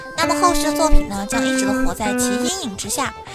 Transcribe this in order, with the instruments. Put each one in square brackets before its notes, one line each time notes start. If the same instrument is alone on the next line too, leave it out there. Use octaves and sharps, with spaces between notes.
[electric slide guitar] D4
C4
B3